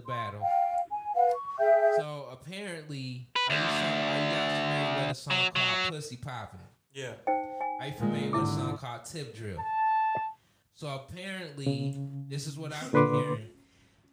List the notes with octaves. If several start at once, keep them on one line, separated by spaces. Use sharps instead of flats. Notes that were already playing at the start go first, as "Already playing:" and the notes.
C6
F5 G5
G#5
B4 F5 F#5
C#6
G#4 E5 G5 G6
B4
D2
F#3
F#3
D#4 C5 G5
G#5
A#2 G#3
G#1 D3 E4 D6
A5
C#3
A#2 D3 B4 C6 D6